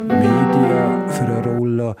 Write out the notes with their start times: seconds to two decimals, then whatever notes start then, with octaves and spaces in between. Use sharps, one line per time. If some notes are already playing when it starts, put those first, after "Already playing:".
Already playing: A3
0.10 B2 F#4
0.24 G4
0.30 F#3
0.37 F#4
0.49 B2 G4
0.63 F4
0.69 F#3
0.75 F#4
0.89 G3
1.09 D3
1.28 G3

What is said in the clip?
Medien für eine Rolle,